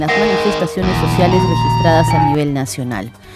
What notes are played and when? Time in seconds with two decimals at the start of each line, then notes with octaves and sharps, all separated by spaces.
0.08 D#3 G#3 A#4 E5 F#5
0.82 D#1 A#1 E2
1.32 F#4 A#5 C6
2.08 E4 G#5